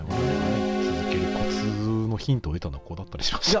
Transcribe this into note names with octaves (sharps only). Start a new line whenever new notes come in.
G#3 C4 F#4